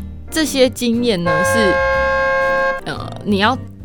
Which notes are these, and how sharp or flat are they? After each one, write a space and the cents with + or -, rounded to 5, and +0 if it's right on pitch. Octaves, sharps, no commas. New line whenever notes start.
C5 +45 F5 +0 G#5 +40